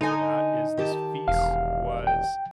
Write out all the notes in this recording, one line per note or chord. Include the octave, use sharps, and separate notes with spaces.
D3 D#4 G#5
D#3 G4 A5
E1 F5
G5